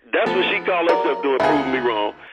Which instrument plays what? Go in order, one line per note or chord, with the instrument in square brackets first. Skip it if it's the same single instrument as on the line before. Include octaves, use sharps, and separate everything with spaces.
[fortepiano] F3 B3 A4
[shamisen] F#3 A#4 D5
[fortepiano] D2 G#4 [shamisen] F3 B3 E4